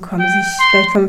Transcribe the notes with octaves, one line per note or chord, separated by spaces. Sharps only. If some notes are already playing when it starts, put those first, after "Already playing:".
G5
C6